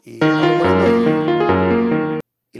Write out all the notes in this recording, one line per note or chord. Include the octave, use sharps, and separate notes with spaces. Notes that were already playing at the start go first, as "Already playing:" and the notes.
D#3 A#4
F4
F#2 A#4
A#3
D#3
F4
G#4
F#2 A#4
A#3
D#3 A#4